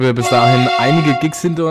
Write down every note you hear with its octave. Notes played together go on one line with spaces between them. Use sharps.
F#4 F5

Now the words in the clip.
wir bis dahin einige Gigs hinter